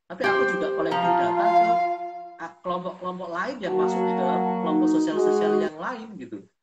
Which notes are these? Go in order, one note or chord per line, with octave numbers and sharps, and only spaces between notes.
G4 C5
F3 F4 A#5
F5
F#3 A#3 F#4 A5
D#4
G#3 F#4